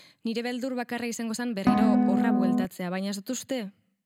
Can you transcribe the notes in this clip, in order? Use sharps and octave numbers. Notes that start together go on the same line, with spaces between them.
G#3 B3